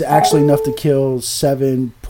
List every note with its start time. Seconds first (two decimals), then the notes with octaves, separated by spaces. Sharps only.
0.12 G#5
0.21 F#5
0.31 A4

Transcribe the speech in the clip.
actually enough to kill